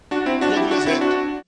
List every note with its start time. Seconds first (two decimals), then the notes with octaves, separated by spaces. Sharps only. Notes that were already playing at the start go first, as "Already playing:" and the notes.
0.11 D4 F#4
0.26 C4 E4
0.41 D4 F#4
0.56 E4 G4
0.71 D4 F#4
0.86 C4 E4
1.01 D4 F#4